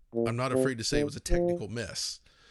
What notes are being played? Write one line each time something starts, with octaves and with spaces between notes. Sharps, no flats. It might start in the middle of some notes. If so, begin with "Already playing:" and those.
A#2
C3
D3
F3